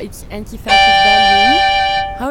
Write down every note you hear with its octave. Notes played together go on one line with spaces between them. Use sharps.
D5 G5